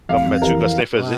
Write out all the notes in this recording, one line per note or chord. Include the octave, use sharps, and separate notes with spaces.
F2 F5
F2
E3 A#4
E3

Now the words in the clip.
comme Mathieu Gosselin faisait.